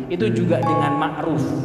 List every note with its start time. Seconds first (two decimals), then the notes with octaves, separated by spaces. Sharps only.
0.20 A#2
0.63 G#5 C#6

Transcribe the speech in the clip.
itu juga dengan ma'ruf,